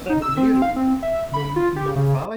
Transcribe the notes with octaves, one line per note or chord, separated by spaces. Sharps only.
D#4
E6
C4
F5
C4
E5
B5
F4
G4
C#3